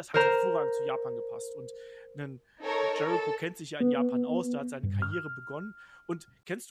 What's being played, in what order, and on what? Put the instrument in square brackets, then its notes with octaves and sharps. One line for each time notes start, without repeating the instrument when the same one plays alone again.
[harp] A#4 C5 A#5
[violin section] D#4 A4 A#4 C#5
A4
[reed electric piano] B3
G2
F6